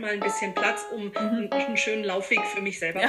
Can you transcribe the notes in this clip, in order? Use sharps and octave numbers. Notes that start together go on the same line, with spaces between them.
A4
G#4
E5
C#4
G#4